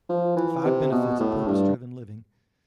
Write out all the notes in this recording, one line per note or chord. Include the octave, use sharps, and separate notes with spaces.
F3
E3
C3
B2
A2
G2